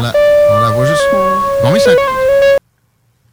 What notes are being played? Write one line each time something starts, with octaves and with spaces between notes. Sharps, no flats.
D5
C#5
B4
C#5
C5
C#5
C#5